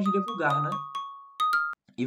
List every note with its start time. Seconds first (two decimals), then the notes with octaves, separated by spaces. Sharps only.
0.06 D#6
0.28 C#6
0.50 D#6
0.72 C#6
0.95 C#6
1.40 D#6
1.53 F6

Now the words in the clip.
gíria vulgar, né? E